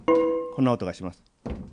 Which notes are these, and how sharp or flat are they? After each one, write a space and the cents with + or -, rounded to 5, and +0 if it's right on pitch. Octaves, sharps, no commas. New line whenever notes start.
E4 -10 B4 +0 C6 +30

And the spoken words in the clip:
こんな音がします。